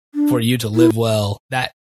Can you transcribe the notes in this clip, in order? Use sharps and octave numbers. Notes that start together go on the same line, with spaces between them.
D4
E4